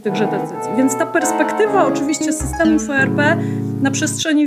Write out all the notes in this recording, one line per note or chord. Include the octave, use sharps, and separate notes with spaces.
C3 D#3 E3 A3 B3
B2 A4
A3 D#4 E4 A4 C5 F#5
E2 C#3 G#3 C#4 G#4
C#7
D#4
C2
G#5
A3
A2 C#3 F#3